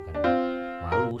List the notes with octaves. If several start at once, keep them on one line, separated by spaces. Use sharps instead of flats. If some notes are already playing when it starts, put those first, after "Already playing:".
Already playing: G4
D4
C4 F4
A#4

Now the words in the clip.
kan malu